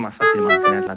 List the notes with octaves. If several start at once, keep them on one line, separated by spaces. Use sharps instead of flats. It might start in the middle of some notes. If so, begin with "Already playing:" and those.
G#4 A4
G#4
F#4 E5
D5